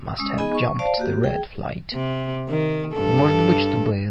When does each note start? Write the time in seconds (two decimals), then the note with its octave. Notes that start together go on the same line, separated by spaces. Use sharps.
0.16 G#3 C#4 D#6 E6
0.38 B3 D#4 G#4 D#5 G#5 B5
0.55 C#6
0.79 C5 D5 F5 A5
0.98 A#3 F#4 G4
1.23 G#4 G5
1.93 C3
2.48 D#3
2.94 G2 A4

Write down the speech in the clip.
must have jumped the red flight. Не может быть, чтобы